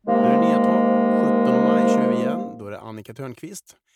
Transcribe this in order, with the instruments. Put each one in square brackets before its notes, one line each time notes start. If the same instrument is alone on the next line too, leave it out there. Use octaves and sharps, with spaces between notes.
[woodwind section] C3 D#3 G#3 A#3